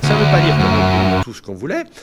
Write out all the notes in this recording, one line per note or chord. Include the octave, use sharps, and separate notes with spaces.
D2
F#2